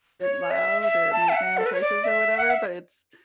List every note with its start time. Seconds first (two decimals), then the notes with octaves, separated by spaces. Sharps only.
0.21 C#5
0.51 E5
0.82 E5
1.12 A5
1.29 E5
1.36 F#5
1.57 A4
1.66 B4
1.73 C#5
1.81 D5
2.04 E5
2.38 F#5
2.50 E5